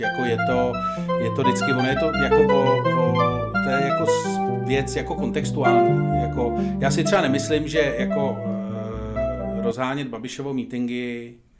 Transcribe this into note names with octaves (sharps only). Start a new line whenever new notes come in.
F3 G5 G6
A2
F5 F6
B1
B1 E5 E6
F3
C5 C6
A2
G3 B4 B5
F5 F6
B2
G5 G6
C2
E5 E6
C2 F5 F6
A4 A5
G3
B4 B5
B2
B4 B5
E3 C5 C6
A2
C6
D5 D6
A1
G3 F5 F6
F5 F6
E3
E5 E6
A2
B4 B5
G3 G4 G5
B2
B1
B1
G3
B2
G3 F4 F5
D3
D2
D2
G3
D3
G3 E5
A2
A1
A1 D5
G3
E5
A2
G3
A2
B1
B1 E5
G3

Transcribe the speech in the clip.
Jako je to, je to vždycky, ono je to jako o, o to je jako věc jako kontextuální. Jako, já si třeba nemyslím, že jako eh, rozhánět Babišovo meetingy,